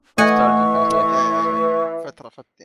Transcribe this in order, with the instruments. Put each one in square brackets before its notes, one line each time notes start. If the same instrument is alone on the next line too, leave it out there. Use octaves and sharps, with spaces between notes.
[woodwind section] E3 [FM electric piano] A3 [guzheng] D#5 F#5 G#5 [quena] C#6